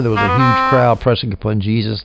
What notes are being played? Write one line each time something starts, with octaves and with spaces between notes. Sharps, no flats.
A#3
B3
C4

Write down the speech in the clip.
There was a huge crowd pressing upon Jesus.